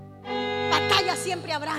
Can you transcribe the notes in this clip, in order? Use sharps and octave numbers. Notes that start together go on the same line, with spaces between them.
B3 G#4